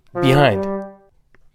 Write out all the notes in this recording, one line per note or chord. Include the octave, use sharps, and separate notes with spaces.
F3
G3